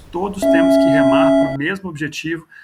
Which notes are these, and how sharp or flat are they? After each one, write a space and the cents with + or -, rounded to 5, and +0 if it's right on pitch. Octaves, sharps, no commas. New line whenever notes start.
C#4 +0 E5 +0